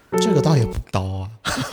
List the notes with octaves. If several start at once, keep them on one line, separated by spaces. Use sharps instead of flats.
F#3 A4